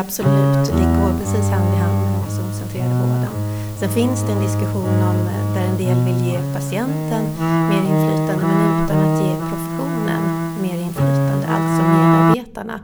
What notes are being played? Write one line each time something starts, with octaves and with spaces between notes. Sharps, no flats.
C#3
E2
G2
G#2
B2
G#2
G#2
G#2
G#2
B2
C#3
D#3
E3
D#3
E3
D#3
E3
C#3
E3